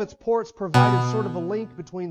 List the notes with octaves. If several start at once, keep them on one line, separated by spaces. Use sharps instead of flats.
B2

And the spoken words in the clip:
its ports provided sort of a link between